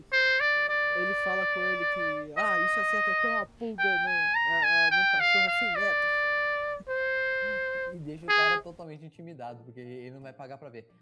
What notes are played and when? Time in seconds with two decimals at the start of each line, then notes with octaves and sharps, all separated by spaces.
0.13 C5
0.40 D5
0.69 D5
2.38 D#5
3.78 G5
4.07 G#5
4.35 A#5
4.63 G#5
4.91 G5
5.20 F5
5.48 F5
5.75 D5
6.89 C5
8.29 G#4